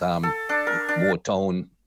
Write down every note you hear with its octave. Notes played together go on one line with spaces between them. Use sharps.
A4
D4
A#4
D4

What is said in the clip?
Um, Motown,